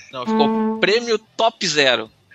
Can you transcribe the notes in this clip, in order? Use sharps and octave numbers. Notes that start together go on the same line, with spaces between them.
A3